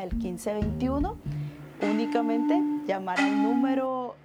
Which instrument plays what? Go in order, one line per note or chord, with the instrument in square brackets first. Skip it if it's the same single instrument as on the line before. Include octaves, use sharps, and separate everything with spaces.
[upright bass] A#3
D#2
D4
D3
[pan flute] D4
C#4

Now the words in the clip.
del 1521 únicamente llamar al número